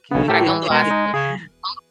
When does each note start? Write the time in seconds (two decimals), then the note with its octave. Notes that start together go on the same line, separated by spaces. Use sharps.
0.12 B1 C#3 B3
0.28 A2 A3 G4 A#4
0.48 E3
0.70 B2 G#3 A#4
0.91 D#4
1.14 C#3 G#4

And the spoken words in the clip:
Que... Dragão do ácido.